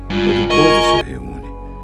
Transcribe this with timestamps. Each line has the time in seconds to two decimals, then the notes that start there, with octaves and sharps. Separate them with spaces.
0.10 G2 G#3 F4
0.50 A#4 D#5 G#5 C#6